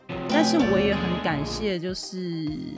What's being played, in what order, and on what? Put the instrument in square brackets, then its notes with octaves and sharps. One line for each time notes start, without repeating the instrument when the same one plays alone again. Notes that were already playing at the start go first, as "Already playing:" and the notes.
[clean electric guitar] C3 F3 F#3
[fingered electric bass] A3 [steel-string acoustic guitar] B4 G5 G#5
[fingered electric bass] G#1 C#2 D3 [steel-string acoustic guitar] A3 D5
[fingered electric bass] D#2 B2
[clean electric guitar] D3 G#3 G#4
[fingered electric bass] A#1